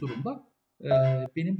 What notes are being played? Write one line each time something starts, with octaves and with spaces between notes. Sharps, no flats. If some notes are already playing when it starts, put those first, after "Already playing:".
E5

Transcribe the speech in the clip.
durumda. E, benim